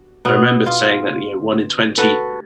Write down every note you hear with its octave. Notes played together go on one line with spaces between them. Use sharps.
B2 B3
F4
F#4 A4 B4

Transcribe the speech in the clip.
I remember saying that you know one in twenty